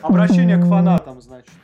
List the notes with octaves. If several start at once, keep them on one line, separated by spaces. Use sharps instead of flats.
F3
F3